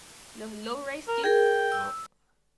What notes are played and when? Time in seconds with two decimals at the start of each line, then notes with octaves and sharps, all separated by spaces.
1.08 A#4
1.24 G#4 A#4 G5
1.72 E6